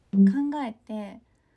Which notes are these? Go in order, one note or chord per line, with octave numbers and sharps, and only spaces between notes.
G3